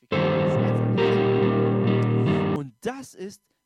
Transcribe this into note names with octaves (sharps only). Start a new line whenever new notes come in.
G2 D#3 G3 A4 C5
A#2 G3
A#2 G3 G4 A#4
A#2 G3
A#2 G3
G2 D#3 G3